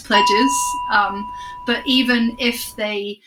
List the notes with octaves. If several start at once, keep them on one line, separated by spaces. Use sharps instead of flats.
B5 F7